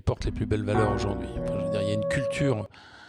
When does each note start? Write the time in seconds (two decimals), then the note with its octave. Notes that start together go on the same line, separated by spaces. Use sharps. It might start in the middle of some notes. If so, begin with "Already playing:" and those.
0.20 G#3 B3
0.74 B1 A#2 F#4
1.36 B2 E3 C#5